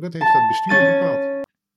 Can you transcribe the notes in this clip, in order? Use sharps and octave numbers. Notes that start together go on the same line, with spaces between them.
A5
C#4 A6 D#7